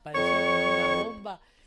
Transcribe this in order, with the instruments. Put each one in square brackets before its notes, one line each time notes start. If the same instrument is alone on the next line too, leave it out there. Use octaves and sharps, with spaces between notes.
[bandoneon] F2 C#6 [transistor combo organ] C#5